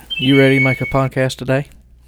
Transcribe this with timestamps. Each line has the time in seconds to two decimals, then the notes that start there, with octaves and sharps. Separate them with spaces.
0.10 G7
0.16 E7
0.21 F#7
0.27 G7
0.32 C#7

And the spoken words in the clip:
you ready to make a podcast today?